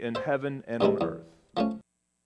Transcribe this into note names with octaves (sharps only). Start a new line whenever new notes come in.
C5 E5
G2 C3 G#3 E4
E2
F3 A3 C#4